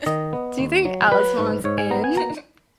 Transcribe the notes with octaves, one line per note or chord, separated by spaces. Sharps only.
D#3 D#5
B3
D#2
F#3
F#3 B4
G#2
G#2 C#5
G#5
B3 A#5
G#5
A#3 A#5